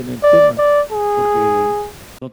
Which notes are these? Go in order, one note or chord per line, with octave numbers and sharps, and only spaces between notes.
D5
D5
G#4